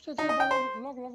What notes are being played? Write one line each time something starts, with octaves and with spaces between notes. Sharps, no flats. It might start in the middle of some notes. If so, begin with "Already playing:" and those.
D#4
D#5
G5
C5